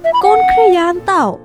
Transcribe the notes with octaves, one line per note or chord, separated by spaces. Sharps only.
E5
B5
F#5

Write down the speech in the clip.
កូនគ្រាយានតោ